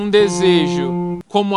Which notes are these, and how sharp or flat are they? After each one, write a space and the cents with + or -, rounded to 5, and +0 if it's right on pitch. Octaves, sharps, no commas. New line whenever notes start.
F3 +10